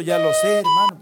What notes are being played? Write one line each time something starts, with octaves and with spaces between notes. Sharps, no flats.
D#5
B5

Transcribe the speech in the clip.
ya lo sé, hermano,